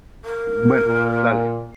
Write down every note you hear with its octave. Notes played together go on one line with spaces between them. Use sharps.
A#4
A#2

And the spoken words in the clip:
bueno, dale.